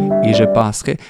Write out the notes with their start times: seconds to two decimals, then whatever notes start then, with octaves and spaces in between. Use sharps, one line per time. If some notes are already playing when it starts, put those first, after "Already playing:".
Already playing: D3 G3 G5
0.10 E5
0.33 D5